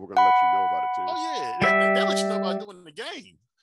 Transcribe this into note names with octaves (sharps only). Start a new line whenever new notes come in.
F#5 B5
G3 E5